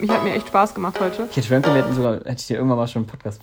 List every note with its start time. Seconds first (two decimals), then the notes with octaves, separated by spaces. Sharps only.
0.09 B3 C#5 E5
0.95 G#3
1.63 C#4 A#4 D5